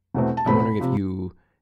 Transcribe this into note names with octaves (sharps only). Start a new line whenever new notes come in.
E2 B2 A3 C4
A5
E2 B2 A3 C4 B5
C3 F3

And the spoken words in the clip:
I'm wondering if you